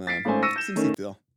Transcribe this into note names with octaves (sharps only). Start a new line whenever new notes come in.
A6 B6 C7 D7
G#1 A3 C#4 C5 G#5
C#6 E6 A#6 C#7 D#7
G6 E7
D#3 A3 C#4